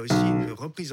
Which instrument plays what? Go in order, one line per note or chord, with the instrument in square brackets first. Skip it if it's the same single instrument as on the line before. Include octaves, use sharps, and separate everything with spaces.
[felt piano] B1